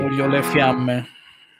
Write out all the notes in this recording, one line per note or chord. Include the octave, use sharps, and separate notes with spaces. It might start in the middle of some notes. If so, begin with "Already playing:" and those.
Already playing: G#4
C3 F3 B3 E4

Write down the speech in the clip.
voglio le fiamme,